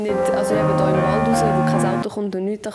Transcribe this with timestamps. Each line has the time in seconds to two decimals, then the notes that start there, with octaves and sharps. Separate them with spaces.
0.08 F1 F2 C3 G3 C4
0.50 F1 D#2 D#3 C4 D#4
0.91 D#2 D#3 A#3
1.32 D#2 D#3 A#3 F4
1.73 A#2 A#3 F4